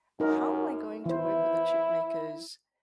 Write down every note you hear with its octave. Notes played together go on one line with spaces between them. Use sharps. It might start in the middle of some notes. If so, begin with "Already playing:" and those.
F#2 D#4 A#4
E3 E4 C5